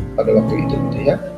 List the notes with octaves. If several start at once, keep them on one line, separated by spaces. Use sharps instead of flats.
B2 D#3 E3 A3 C#4